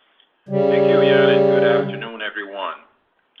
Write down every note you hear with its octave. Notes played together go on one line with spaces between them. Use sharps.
C#3 G3